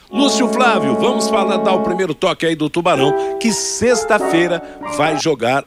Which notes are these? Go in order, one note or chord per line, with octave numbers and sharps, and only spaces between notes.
G#3 A3 C#4 F#4
E4 G4 G5
A#5
G#4 A4 F5
C#4 D4 F#4 D#5 E5 A#5
D4 A#5 C6 D6
G#4 E5 G5 G#5